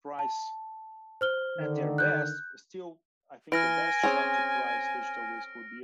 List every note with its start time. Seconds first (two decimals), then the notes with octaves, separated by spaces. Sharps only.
0.19 A5
1.21 C5 F6 G7
1.59 D3 D#3
1.98 F#6 G6
3.52 E3 G#5 F6 A#6 D7
4.03 C4 C#4 G#4